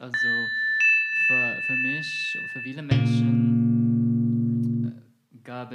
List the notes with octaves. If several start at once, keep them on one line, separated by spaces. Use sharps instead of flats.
A6
E7
A#2 C#3 A#3